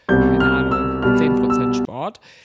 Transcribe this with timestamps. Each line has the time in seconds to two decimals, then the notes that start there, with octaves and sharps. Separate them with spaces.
0.09 C2 B2 G3 C4 G6
0.40 F6
0.71 E6
1.02 B2 G3 B3 F6
1.50 E6